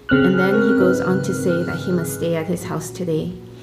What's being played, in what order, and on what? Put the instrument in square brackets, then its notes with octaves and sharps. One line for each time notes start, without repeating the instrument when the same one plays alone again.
[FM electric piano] C#3 C4 F6 F#6